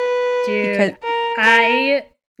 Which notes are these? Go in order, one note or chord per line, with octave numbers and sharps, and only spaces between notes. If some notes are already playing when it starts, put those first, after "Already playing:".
Already playing: B4
A#4
A#4